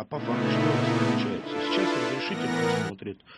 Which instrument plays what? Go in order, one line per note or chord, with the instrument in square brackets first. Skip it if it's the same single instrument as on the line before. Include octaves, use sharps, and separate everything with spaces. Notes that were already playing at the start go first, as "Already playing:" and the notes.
[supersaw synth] A#2 C#3 A3 B3 D#4 E4
D4 E4 F4 A4 B4
A2 E3 B3 A#4 F#5 A#6